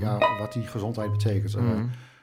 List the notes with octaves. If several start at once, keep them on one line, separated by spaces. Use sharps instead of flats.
D#5 B5
G#2